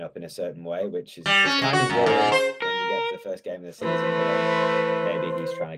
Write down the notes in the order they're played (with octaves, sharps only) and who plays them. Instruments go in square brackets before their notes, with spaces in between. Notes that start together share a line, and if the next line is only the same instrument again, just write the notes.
[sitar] G3
C#4
G#3
F#4
F#2
G#2
C5
[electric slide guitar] A#4
[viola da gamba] E3 [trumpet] A3 [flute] B4 [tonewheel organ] C5